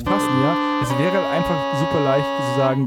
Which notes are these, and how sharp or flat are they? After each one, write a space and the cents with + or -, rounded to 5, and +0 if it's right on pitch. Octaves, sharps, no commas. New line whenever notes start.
D4 +0 C5 -25
C#4 +0 B5 -35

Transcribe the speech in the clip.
gut. passen, Also, ja. Es wäre halt einfach super leicht zu sagen,